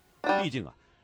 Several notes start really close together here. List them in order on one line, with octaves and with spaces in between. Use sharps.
D4 F#3 G3